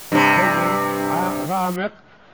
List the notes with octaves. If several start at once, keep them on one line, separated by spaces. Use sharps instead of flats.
G2 C3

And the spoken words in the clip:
شيء غامق